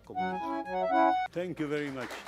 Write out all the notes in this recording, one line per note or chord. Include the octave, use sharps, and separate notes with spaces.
F#3 F#5
G#5
C#4 E4
G#5
F#3 G#5
F#5
E5
C#4 E4 F#5